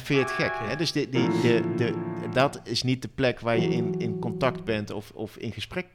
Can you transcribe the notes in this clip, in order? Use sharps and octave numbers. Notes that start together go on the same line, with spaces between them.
F#4 G4 E5 G#5 D6
A2 D3 E3 F3 A#3
E3 F#3 F#4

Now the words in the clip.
Vind je het gek? Hè? Dus die, die, de, de, dat is niet de plek waar je in, in contact bent of, of in gesprek